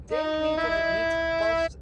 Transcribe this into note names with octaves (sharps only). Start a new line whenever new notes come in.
D#4
E4